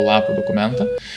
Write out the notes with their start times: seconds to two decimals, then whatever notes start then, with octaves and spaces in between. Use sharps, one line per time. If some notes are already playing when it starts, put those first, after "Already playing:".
Already playing: C#5
0.71 B4